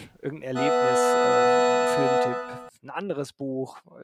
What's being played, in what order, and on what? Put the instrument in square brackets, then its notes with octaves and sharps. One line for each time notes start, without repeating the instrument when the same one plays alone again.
[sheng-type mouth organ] B3 E5 A5 D#6 F#6